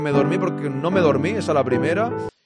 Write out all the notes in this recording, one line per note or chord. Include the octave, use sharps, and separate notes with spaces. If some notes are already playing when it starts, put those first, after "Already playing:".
Already playing: A4
D3 G3 B3 D4
G2 E3 A3 D4
A2 E3 G3 B4
A4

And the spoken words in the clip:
me dormí porque no me dormí, esa es la primera.